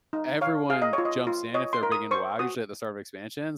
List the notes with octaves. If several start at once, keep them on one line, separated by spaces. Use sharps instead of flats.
D#4
C#5 F5
G#4 F5
D#5
C#5
F4
D#5
F4
C#5 D#5
C6
A#4
D#6
C5 C#6
F#4 D#6